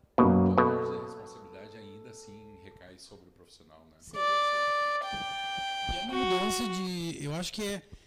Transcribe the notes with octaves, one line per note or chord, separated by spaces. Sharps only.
F#2 B2 F#3 A#3
B2 A4
D5
G5
F#4